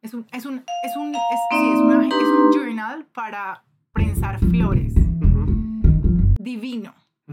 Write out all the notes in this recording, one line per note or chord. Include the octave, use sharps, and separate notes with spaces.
F5
F5 A#5
A#3 C4 D#4 D5 E5
D4 D#4 G4 B4 A#5 C6
E2
A1
F3
A1
D1
E3
E1
A3
D#3
F3
F#1